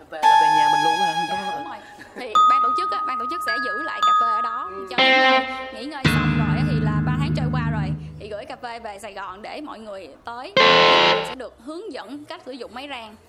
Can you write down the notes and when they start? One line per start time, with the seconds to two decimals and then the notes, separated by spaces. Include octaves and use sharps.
0.23 G#5 A5
2.35 D#6
3.48 G#6
4.03 D#6
4.99 C4
6.04 D#2 G#2 D3
10.57 A4 C5